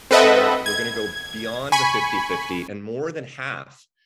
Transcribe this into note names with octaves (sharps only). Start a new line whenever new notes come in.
C4 A4 B4 D#5 E5 F#5
G#6
G#5 B5 C#6